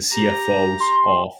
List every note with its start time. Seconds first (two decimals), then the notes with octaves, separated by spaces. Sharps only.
0.12 G4 A#5
0.80 C6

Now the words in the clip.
cfos of